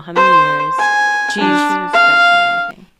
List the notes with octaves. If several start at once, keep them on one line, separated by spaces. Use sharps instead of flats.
C5
G#5
D4
F5